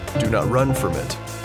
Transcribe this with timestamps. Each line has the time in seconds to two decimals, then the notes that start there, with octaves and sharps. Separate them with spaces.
0.15 C2 D4
0.42 C2 B3
0.69 C2 C4
0.97 F3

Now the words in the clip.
Do not run from it.